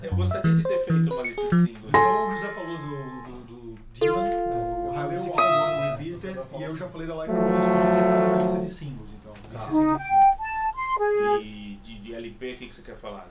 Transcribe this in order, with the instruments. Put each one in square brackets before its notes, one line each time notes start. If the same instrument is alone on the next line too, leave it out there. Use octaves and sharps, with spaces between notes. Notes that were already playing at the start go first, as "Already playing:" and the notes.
[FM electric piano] F#2
E5
E3
C5
E3
B4
C#7
G#4
F3
[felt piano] A4 G#5 C6 A#6
[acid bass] F4 [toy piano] A4
[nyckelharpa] E5 [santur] D#6
[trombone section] F3 F#3 A3
[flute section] D#4
G5
A5
C6
G#4